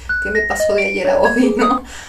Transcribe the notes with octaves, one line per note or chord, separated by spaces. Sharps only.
F#6
A#6
D#5
D7
C#5
G#6
G#4
D#6